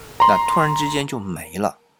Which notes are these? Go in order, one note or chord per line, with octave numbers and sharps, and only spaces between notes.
A#5 C6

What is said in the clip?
那突然之间就没了。